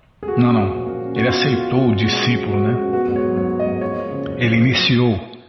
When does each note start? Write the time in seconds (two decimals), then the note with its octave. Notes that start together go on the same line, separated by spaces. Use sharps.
0.23 G#4
0.27 A#3 F#4
0.42 C#4
0.57 F3
0.72 A#2
0.86 A#3
1.00 C#4
1.15 C#4 F#4
1.28 B2 F4
1.46 A#3
1.52 F4
1.60 B2
1.75 C#4
1.90 B2
2.04 G#3 F#4
2.19 C#4
2.34 F3
2.49 G#2 F#4
2.64 G#3
2.70 F#4
2.78 C#4
2.92 B3 F#4
3.08 G#2
3.16 C#5
3.23 F#3
3.37 G#2 C#5
3.52 B3
3.60 D#5
3.67 G#2
3.81 F3 C#5
3.96 A#3
4.10 C#3
4.26 F2
4.41 F3
4.55 A#3
4.70 F#3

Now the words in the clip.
Não, não. Ele aceitou o discípulo, né? Ele iniciou.